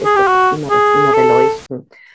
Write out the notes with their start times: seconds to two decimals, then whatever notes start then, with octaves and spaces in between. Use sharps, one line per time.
0.05 G#4
0.16 G4
0.28 F#4
0.70 G#4
1.14 A4